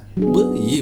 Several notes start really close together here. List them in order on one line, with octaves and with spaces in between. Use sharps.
F#3 D4 G#4 F#4 B3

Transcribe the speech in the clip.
Be, iya